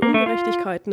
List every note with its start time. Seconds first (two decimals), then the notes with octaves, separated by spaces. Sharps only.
0.02 A#3
0.14 A3
0.26 F4